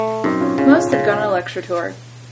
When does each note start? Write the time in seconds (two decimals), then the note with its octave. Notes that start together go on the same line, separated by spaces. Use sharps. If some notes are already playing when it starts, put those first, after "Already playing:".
Already playing: A3
0.24 F#2 C4 D#4
0.40 C#4 F4
0.58 C#3 C#4 F4
0.75 C#4 F4
0.92 C#3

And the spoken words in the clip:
Most had gone on a lecture tour.